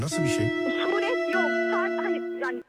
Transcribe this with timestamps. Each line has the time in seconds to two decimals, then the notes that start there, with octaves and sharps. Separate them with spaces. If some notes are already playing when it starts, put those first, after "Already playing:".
0.11 D#4 F4 E5
1.33 A#3 F#6